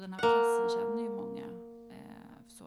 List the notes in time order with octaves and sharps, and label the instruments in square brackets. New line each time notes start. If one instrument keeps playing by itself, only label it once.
[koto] A#3 F#5